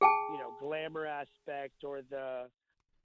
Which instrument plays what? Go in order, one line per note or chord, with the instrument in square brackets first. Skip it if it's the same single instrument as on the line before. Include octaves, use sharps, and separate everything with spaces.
[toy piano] G#4 G5 A5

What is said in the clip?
you know glamour aspect or the